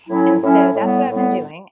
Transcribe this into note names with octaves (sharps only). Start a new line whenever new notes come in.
A2 F#3 C#4 E4
A2 F#3 C#4 E4
A2 G3 B3
A2 G3 B3